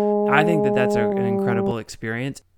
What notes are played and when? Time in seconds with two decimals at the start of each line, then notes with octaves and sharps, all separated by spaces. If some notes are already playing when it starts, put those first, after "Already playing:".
Already playing: G#3
1.12 G3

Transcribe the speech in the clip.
I think that that's a, an incredible experience.